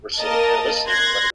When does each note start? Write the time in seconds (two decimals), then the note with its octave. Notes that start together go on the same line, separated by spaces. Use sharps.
0.18 A#3 A#4 D#5 A5
0.87 C6 F#6 G#6 A#6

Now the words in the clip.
we're sitting there listening to on a